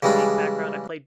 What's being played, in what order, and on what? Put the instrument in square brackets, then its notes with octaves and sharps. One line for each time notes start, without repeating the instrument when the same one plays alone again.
[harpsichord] C#3 E3 G3 G#3 D4